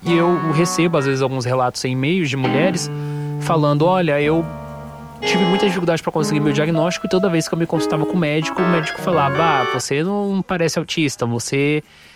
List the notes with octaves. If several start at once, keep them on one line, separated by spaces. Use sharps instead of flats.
F#3 B3 D4 F#4
F#3 E4 A#4
G#3 B3 C4 D#4 G4
D3
D2 A#3 D5 F#5
E3 F3 A#3 C4 D4 G#4 A#4
D3 G#3
E5
D#4 G#4
C#4 E4
D#4 F4 G4 A4 C#5 E5
F5 G#6
D#3 F#3
F#2 C#3 F#3 F4 C#5
F#4 G4 A4 D5 F#5